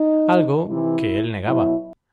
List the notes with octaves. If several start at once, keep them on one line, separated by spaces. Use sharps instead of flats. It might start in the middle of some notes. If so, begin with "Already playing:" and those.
Already playing: D#4
C3 E3 E4
B2 F#3 E4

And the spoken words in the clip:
algo que él negaba.